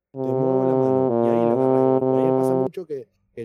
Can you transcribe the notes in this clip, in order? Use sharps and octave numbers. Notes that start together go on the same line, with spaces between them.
C3
A#2
C3
C3